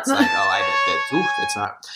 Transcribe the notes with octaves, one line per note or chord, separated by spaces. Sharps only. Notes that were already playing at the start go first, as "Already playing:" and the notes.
A5
C#5
G#5